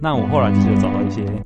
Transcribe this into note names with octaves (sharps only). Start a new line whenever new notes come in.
G2 B3